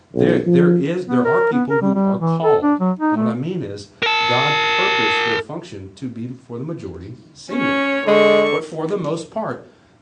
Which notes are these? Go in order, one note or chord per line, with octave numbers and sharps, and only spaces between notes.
B1
F3
B3
A#4
B3
A#4
G3
G3
E3
A4
D4
F#3
D#4
A3
A#4 A5
C#4 C#5
D3 G#3 C#6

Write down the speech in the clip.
there, there is there are people who are called. And what I mean is God purposed their function to be for the majority single. But for the most part,